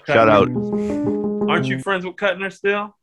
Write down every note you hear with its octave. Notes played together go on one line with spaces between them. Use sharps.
D4
B2
G#3
G#3
D4
G#3
G#3
G#3
C3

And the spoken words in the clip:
shout out Aren't you friends with Cutner still?